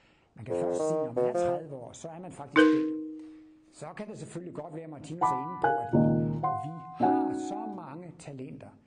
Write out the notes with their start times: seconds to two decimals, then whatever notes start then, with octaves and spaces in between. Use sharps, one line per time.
0.49 F2
0.79 D#3
1.16 B2
1.34 F3
2.56 D#4 A#4 B4
5.21 F#5 A5 B5 D6
5.63 A#4 F5 G#5 F#6
5.93 C#2 A#2 D#3
6.43 F5 F#5 C6
7.00 C#4 D#4 F#4 F#5 G#5